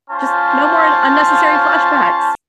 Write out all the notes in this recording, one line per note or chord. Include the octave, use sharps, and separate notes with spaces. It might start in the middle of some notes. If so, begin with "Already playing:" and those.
C#4 F4 C5 A5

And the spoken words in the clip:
Just no more unnecessary flashbacks.